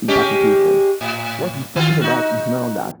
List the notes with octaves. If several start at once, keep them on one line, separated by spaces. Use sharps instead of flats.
G#3 C#4 G4
A2
D#3 F4
D#4 F#4